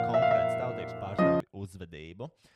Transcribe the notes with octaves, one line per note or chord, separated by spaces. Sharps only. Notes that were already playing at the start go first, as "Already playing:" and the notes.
Already playing: A#2 F3 A#3 F5 F#5
E5
F5
E5
C#3 F3 D#5